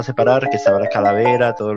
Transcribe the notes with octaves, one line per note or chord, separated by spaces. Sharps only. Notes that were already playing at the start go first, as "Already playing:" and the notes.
Already playing: D4
G#4
D4 F5
D5
B4
E5
D4
F5
C5 A5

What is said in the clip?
a separar, que estaba la calavera, todos